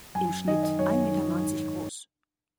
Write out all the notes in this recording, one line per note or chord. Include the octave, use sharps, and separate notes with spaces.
F#2 G#5
D#3 D#5
D#5
F#2 C#5
D#3
G#2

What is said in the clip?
im Schnitt 1,90 Meter groß.